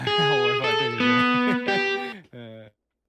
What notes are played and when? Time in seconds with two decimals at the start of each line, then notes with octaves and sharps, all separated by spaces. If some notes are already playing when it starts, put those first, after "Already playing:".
0.07 G#4
0.64 A4
1.00 B3
1.68 G4